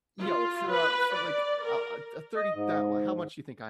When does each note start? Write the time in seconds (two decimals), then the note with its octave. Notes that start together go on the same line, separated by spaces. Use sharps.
0.20 F4
0.71 B4
1.14 D5
1.62 A#4
2.36 D#5
2.54 G#2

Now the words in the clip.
Yo, for uh, for like uh, a thirty, that how much do you think I